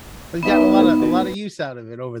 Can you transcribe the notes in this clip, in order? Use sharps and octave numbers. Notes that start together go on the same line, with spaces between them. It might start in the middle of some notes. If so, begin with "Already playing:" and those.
B3 D#4 B4